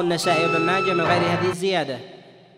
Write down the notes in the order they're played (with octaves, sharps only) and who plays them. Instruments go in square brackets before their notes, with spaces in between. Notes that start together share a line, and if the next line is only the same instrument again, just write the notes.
[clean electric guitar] C#2 F#4 G#4 [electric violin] E6
[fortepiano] A1 D#2 D5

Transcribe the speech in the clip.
النسائي بن ماجه من غير هذه الزيادة.